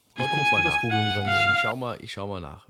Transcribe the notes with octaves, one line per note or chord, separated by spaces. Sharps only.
G#5
F#5
F5